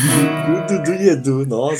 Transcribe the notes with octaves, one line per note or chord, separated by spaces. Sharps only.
D#3 F#3 E4